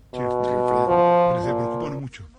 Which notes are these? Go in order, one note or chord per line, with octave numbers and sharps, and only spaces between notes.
B2
F3
A#2